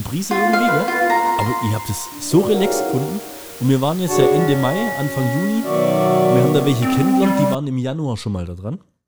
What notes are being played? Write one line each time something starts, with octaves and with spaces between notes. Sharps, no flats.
F4
F5
B4
F4
A#5
C6
D4
F#4 A4 B4 D5 E5
G4 G#4 A#4 C#5 F5 F#5
C#4 D#4 E4 C#5
G2 C#3 D4 F#4 C#5 A5
C#4
B2 D#3 F#3 F#4 D5 E5
C4
G3